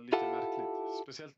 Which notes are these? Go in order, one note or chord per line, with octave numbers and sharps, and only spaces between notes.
E4 F4 G4 A4 F5 F#5